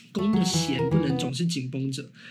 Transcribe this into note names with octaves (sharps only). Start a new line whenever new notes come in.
A3
F#3
E3
A#4
E3
B3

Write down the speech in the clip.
弓的弦不能总是紧绷着，